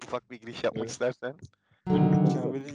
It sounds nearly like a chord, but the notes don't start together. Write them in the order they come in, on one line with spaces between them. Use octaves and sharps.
F#3 D3 D#3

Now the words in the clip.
Ufak bir giriş yapmak Evet. istersen. Öyle bir konu. Kamil'in